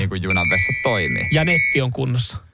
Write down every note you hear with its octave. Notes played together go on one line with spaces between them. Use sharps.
D7
C#7
B6
C#7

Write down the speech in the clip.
Niin kuin junan vessa toimii. Ja netti on kunnossa.